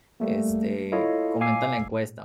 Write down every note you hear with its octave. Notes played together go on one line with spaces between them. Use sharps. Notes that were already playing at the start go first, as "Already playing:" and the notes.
G3 A3 A#3
E4 F4 A4 C#5 D#5 F5
F5 G#5 D6 E6 C7